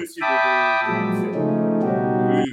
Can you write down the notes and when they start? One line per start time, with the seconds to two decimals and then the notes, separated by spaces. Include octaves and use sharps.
0.21 E5 G5 A5 B5 D6 D#6
0.87 A#2 F3 F#3 G#3
1.35 C#3 F3 A3 C#4 D#4
1.83 B2 G3 D#4 F#4 G4